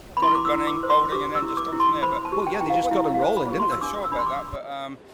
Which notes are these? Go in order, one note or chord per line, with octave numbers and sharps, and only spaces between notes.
B5
E4 C6
D6
E6
E4
D6
C5
C6
G4 D6
E6
E4
D6
E4
C6
C5 B5
A5
G4
G5
A5
E4 G5
F5
E4 E5
F5
C5
B5
G4
C6
E6
D4 D6
E6
D4 B5
C6
D6